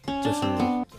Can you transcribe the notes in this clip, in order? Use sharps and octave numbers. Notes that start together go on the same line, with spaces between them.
C#4
D4
C4
B3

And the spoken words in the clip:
就是